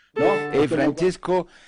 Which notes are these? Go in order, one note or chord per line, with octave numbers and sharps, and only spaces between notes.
D3 A4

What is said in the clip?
¿no? Eh, Francesco,